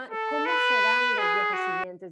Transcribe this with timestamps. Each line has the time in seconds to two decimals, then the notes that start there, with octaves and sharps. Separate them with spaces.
0.10 A4
0.46 B4
1.18 G#4
1.53 F#4